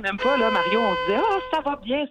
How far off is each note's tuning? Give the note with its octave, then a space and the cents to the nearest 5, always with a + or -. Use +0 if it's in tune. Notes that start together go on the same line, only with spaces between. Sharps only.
C5 -45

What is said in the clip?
même pas, là, Mario, on se disait, ah, ça va bien,